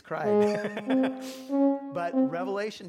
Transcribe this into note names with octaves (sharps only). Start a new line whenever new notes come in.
G#3
C4
C#4
C4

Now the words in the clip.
cried. but Revelation